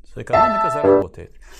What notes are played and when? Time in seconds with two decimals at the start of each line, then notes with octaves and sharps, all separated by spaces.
0.33 E5 A5
0.83 G2